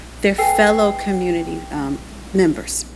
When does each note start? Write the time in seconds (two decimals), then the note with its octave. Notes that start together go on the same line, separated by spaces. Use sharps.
0.38 A4 B4 G5 G#5 C7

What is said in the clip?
their fellow community um, members.